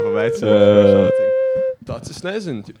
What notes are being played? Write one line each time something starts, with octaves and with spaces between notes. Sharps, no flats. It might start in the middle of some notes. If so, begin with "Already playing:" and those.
Already playing: A#4
A#4
C5